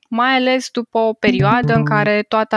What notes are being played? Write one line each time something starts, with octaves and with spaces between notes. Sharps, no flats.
B3
C#3
B3
D3
D3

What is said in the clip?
mai ales după o perioadă în care toată